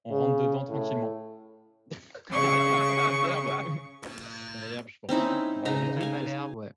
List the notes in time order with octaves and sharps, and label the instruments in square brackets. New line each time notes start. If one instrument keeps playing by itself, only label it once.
[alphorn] C#3
A2
[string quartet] C#3 C#6
[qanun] C4 C#4 D#4 E4
C#3 D#4 D#5 A#5
F5 G#5